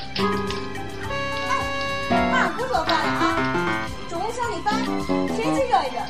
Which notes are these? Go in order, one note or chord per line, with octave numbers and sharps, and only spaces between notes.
G2 G#4
C#5
F#3 A#3 B3 E4 F5
A2
C3
E4
C3
F3
A2
C2
G2
F#2
E2
D#3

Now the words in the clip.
哎，那俺不做饭了啊！中午上的饭，谁去热一热？